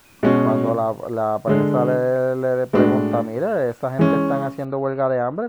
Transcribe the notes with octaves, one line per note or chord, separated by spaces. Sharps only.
B2 G#3 C#4 F#4
D3 G#3 D4
A2 G#3 D4 F#4
E3 G#3 C#4